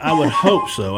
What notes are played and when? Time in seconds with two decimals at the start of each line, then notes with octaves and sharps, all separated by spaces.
0.10 G#5 C6
0.33 A#5 C#6
0.48 C#6
0.54 G#5 C6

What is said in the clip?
I would hope so.